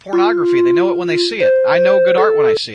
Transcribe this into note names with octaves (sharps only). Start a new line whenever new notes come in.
F4
C5
A4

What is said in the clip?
pornography. They know it when they see it. I know good art when I see